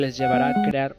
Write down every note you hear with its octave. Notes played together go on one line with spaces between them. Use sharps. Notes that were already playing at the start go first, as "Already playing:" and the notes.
F#5
B3
G#3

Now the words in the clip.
les llevará a crear